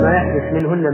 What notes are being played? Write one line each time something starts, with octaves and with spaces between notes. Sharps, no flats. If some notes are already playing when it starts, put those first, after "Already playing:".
Already playing: E2 B2 G3 A#3 D#4 C#5 D#5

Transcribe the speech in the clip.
ما يحدث منهن